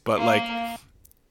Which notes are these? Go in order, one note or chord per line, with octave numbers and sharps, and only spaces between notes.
A#3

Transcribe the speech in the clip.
But like